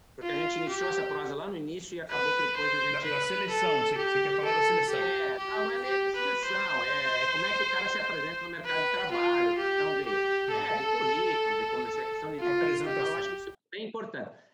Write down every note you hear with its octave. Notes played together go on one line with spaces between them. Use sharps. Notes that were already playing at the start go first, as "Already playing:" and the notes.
F4
G4
B4
C5
B4
A4
G4
A4
G4
G4
G4
B4
C5
B4
F4
G4
G4
A4
F4
G4